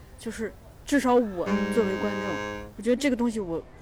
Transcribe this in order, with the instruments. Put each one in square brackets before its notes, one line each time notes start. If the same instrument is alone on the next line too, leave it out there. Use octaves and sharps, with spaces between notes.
[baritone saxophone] G#2 [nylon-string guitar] G3 G#3